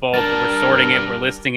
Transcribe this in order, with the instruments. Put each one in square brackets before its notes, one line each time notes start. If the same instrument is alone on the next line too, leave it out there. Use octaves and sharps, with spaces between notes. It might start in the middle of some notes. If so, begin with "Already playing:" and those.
[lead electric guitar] G3 D4 [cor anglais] A#4 [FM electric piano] A5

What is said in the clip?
bulk and we're sorting it, we're listing